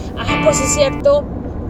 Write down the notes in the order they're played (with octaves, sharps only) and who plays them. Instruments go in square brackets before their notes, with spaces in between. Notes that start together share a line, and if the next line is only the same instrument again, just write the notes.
[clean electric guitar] G2 D3 E3 D4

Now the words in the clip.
ah, pues es cierto,